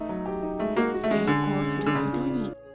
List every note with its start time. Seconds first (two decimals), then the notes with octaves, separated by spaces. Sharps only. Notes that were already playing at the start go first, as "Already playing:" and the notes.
Already playing: A3 D#4
0.09 F#3
0.26 G4
0.43 D#4
0.59 G#3 A3
0.76 A#3 F#4
0.94 F#4
1.04 A3
1.10 G#3 C#4
1.27 D3 G#4
1.45 G#3
1.61 C#4
1.79 G#4
1.86 D3
1.95 C#3 D4
2.13 F4
2.30 D4